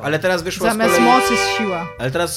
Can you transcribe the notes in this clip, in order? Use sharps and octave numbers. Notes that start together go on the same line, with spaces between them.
G4 B4 D5